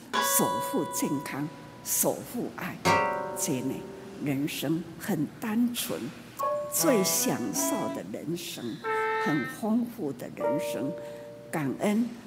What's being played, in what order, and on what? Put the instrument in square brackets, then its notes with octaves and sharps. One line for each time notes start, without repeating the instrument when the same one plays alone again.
[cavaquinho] B4 C#5 B5
[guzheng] F#3 G3 G4 C5
[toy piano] D5 A5 C#6
[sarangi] E3
B3
[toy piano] C#4 [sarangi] E4
[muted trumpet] C4 [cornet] A4
[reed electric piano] A#4 D5